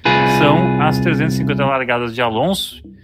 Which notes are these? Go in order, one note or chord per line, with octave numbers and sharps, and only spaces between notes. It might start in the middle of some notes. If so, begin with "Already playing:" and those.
C2 F4 G#4 B4